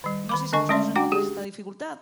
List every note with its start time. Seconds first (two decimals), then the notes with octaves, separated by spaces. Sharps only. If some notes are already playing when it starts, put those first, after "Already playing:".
0.04 D#3 G3
0.29 D#3 B5 D6
0.53 D3 D4 D#5 G#5 C#6
0.69 G#3 A3 C#4 D5 E5 C6
0.96 D4 F#4 F#5 G5 D6
1.12 G4 G#4